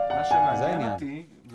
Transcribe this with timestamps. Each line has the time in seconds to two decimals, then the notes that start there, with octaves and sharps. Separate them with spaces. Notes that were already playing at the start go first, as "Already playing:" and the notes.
Already playing: D5 F5
0.10 F#5
0.31 G#5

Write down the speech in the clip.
מה שמעניין. אותי, כן.